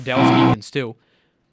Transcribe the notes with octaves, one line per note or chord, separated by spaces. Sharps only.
B2 F#3 C4 E4
C4 E4